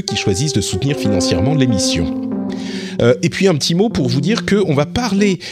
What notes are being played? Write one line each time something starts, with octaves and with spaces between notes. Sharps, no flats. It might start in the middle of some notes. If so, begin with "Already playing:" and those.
G4
F#4
C4
C4
C4
C4
B3
A#3
A3
G3
F#3
F3
B3